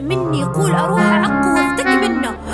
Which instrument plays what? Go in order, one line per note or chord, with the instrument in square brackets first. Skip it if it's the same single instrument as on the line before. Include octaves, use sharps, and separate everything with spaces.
[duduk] C3
C#3
F3
D#3
F3
[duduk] G#3 [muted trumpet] F4
[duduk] C#4
[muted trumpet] F4
[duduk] C4 [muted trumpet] F#4
[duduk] A#3
C4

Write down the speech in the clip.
مني يقول أروح أعق وأفتك منه